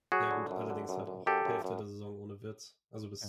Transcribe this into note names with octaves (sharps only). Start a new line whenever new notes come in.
F#3 F#4 G#4
D3
F#2
D3
F#2
F#2
F#2 G4 A4
F#2
F#2